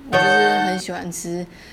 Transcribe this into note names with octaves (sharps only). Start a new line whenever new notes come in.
D#3 C#5 F#5 A5 G6